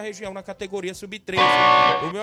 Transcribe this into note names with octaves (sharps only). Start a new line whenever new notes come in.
D4 F#4 B4 C#5